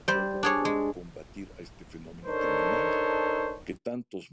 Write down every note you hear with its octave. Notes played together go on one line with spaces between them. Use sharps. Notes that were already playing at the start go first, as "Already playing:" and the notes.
G3 C5
D4 G#4 C#5
G#3
D4 D#4 A4 A#4 C5 C#5